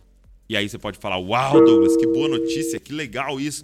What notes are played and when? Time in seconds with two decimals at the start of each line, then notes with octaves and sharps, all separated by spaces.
1.53 E4 A#4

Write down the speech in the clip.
E aí você pode falar: Uau, Douglas, que boa notícia, que legal isso.